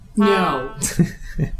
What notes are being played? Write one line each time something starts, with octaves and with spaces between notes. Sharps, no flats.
A3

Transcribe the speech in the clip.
No.